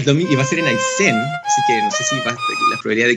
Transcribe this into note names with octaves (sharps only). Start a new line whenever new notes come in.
C5
C5
F5
G#5
D#5
D#6